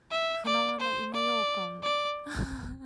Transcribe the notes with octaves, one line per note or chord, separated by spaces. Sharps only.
E5
D5
C5
D5
D5